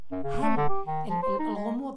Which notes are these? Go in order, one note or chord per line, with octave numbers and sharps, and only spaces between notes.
F#2
C#3
A3
D3
G4
D#3
F3
C5
D#4
G#3